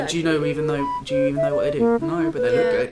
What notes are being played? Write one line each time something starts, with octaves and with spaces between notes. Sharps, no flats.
B4
A#4
B5
C5
E5
D5
A#3
E4
E4
B4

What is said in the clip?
like, do you know even though Do you even know what they do? No, but they look good.